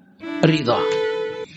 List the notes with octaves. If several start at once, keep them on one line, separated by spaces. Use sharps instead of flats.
D4 E4
A4 B4